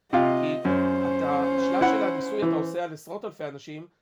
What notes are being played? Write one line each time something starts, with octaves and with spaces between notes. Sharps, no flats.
C3 F4 D#5
F#2 C#4 C5
E4 F#5
E3